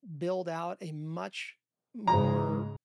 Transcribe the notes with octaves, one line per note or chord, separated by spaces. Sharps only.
G#2 C#3 G#3 A#5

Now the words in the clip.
build out a much more